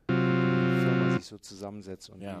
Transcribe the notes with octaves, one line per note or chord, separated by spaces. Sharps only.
C3 F#3 F4